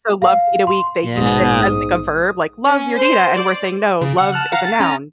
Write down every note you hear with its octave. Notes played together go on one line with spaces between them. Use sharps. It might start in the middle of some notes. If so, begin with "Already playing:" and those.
F5
C6
A#1 G#2 G#3 B3 D#6
C#4
C5
D5
C#3
F#5
A5 F6 F#6
F5 F#5 A#5
A6
C#4 A#5